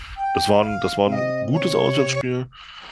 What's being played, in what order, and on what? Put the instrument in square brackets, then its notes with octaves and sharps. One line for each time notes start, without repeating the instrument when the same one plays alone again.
[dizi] G5
F5
[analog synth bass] C3 [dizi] F5
[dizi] D#5
C#5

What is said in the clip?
Das war, ein, das war ein gutes Auswärtsspiel.